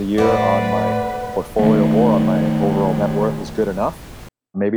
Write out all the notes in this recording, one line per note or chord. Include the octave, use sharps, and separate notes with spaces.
A2 B4 C5 D5 F#5
D#3 A3